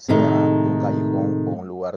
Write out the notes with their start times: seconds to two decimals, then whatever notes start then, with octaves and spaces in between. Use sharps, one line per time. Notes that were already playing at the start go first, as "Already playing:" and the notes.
0.08 A2 C3 D#3 G#3 A3 D#4